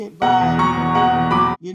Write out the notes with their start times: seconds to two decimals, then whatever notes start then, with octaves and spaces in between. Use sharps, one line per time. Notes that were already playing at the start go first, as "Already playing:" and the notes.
0.22 B2 F#5 A#5
0.41 E2
0.58 F#3 A#5 C#6
0.77 E2
0.95 B2 F#5 A#5
1.13 E2
1.31 F#3 B5 D6